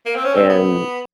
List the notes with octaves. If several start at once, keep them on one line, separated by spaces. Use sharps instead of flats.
A#3
C4
C#4
C4
B3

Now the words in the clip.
and